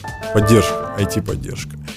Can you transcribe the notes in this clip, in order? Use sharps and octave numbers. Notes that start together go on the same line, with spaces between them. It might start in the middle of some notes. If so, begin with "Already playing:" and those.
A5
A3
D5
A3
C4
A4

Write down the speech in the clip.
поддержка, IT-поддержка.